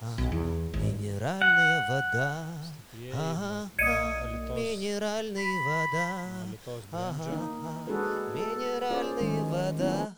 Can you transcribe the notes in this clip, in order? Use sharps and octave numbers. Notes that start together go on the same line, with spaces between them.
B1
E2
G#1
F#5
B1 A#3 D5 D#5 D#6 G#6 C#7 D#7
B5
A#3 D#4
G#3 D4 F#4 G#4 A4 B4
A4
C#4 F4 G#4 C5 D5
D#3 F#3 G#3 C#4
F3 A#3 B3 C#4 D4 E4